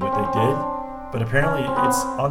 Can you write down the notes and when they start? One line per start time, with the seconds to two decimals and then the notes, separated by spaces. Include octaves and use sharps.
0.01 C4
0.12 C#4
0.25 C4
0.36 D4
1.42 C#4
1.67 C4
1.76 B3
1.85 C4